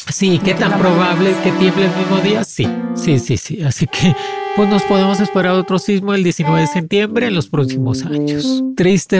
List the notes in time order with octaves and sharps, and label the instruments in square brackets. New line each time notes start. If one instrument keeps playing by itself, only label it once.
[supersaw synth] E3 F#3 D4 E4
[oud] F3 A#3 B3
[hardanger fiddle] G4 G#4
[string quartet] D4
[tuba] G2
C3
D3
C4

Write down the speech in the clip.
Sí, qué tan probable es que tiemble el mismo día, sí. Sí, sí, sí. Así que pues nos podemos esperar otro sismo el 19 de septiembre en los próximos años. Triste